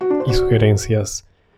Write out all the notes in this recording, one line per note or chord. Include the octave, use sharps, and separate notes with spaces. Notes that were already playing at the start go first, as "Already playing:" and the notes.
F#4
D4
C5
F#4